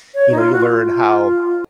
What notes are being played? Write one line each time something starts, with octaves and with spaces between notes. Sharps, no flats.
C#5
D#4
F4
F#4
F4